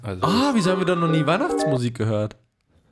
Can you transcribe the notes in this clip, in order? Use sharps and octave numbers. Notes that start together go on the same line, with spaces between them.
D4 G4 C5 D6
C6
C6
D#4 G4 C5 D6
D#6
D#6
D6
D4 A4 C5
A#5
D4 G4 A#4 G5
D#5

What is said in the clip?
Also, ah, wieso haben wir dann noch nie Weihnachtsmusik gehört?